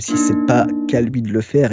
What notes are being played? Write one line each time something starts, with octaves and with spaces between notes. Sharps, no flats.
A#3 D4 D#4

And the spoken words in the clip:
si c'est pas qu'à lui de le faire.